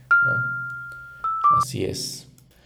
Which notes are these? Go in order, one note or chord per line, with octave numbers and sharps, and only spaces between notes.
F6
E6
D6